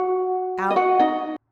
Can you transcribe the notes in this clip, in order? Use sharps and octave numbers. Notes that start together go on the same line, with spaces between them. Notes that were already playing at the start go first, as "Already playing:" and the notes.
Already playing: F#4 F#5
D#5
F#4 F#5
D#4 D#5